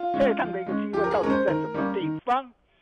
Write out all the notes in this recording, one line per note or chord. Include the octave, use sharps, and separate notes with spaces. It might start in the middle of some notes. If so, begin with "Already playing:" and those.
Already playing: F4
G#3 C#4
F3
G#3 C#4
F3 G4
A#4
G#4
G#3 C#4 A#4
C5
D#3 A#4
G3 A#3 C#4
D#3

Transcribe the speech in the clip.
下一趟的一个机会到底在什么地方？